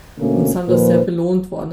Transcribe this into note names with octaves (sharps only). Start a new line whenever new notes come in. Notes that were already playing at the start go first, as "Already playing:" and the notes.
B2 D3 A3 A#3 C4 C#4
D#2 A#2 F3 B4 C5